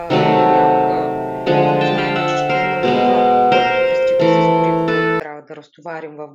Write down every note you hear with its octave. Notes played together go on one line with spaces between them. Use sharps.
C3 D#3 F#3 A3 E5 F#5
D3 F3 G#3 F#5 G#5
G5 A5
F5 G5
E5 F#5
A#4 C5
B2 G#3 B3
A#4 C5
E3 A3
A4 B4